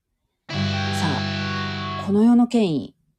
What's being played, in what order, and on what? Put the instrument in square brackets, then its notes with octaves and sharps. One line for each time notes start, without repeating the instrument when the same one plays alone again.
[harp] G2 D3 [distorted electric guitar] E4 F#4
[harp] G5
G4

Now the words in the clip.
さあ、この世の権威